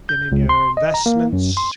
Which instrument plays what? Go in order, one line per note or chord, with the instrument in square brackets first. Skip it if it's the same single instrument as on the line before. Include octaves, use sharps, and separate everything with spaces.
[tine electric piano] G6
C#2
C6
D#5
A#5
A#3
F#2
C6